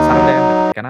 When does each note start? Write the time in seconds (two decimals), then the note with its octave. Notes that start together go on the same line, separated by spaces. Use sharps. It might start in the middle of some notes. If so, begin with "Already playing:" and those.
Already playing: D#2 D#4
0.11 F#3
0.35 F#3